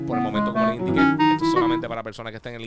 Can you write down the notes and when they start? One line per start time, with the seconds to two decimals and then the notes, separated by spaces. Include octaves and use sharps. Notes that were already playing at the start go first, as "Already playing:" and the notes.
Already playing: C#3 E3
0.12 B3
0.34 G#3
0.55 A3
0.79 F#3
0.88 E3
0.97 D#3 C#4
1.19 D#4
1.40 E4
1.56 F#4
1.62 E4